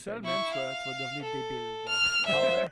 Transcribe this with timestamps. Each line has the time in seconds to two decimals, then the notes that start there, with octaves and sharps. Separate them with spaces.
0.25 E4 C#6
0.54 F5
1.22 A4
1.88 F6
2.26 C5 E5